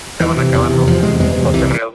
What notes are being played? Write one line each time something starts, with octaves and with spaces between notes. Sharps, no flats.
E2 E3
C3
E2
C3
E2 F3
C3 G#3
E2 G#3
C3
C2 E3